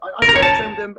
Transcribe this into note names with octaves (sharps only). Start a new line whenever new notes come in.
A#4
A#5
C#5
A5